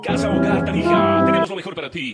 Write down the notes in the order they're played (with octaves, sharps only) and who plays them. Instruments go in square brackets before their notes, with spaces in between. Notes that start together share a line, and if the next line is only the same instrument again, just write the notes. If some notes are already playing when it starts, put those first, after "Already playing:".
[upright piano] E2 [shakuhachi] C#4
[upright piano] E3 G3 C4
E2
E3 G#3
[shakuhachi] F4
[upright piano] G2 [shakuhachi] E4
[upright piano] E3 G3 C4